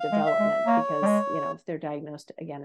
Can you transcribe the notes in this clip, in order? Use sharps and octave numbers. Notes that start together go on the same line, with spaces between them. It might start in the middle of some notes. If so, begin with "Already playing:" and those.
Already playing: F5
G#3
E5
G#3
A#3 C#5
G3
G#3